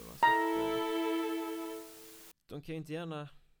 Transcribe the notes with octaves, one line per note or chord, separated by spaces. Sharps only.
E4 A4 A#5